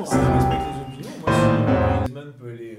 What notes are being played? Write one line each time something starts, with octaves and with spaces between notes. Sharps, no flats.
E1 C2 C3 E3 F#3 G4
F7
A#1 A2 D#3 C5 D5 D#7
E2 G#2 B2 C4 C#4